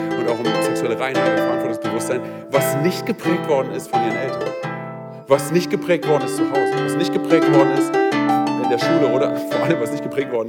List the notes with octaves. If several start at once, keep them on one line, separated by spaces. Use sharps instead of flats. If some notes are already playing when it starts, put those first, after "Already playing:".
Already playing: A2 E3 C4
G4
A4
A2 E3 C4 A4
C5
A4
A2 E3 C4 D5
C5
D5
A2 E3 C4
C3 E3 A3 E5
C3 E3 A3
C3 E3 A3 G5
E5
D5
A4
C5
C3 E3 A3 A4
D3 C4
D3 C4 G4
G4
E4
G4
D3
C4
E4
D3 C4 G4
E4
G4
E4
G4
C3 A3 D4 A4
G5
A5
G5
C3 A3 D4 E5
C3 A3 D4 D5
C3